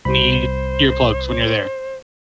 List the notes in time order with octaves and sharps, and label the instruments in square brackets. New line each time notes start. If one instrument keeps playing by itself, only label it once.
[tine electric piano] C2 B5 [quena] C5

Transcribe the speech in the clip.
need earplugs when you're there.